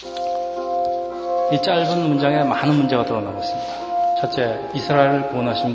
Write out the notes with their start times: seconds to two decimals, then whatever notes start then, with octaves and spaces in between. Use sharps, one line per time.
0.02 G3 C4 F4
0.56 G3 C4 F4
1.10 G3 C4 F4 E5
1.20 C#5
1.29 C5
1.38 C#5
1.64 G3 C4 F4
2.18 A#3 E4 E5
2.72 A#3 E4
3.26 A#3 E4
3.80 A#3 E4 F4
4.33 G#3 C#4 E4 G4
4.46 G#4
4.58 G4
4.77 F4
4.87 G#3 C#4 E4 G4
5.41 G#3 C#4 E4 F4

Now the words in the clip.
이 짧은 문장에 많은 문제가 드러나고 있습니다. 첫째, 이스라엘을 구원하신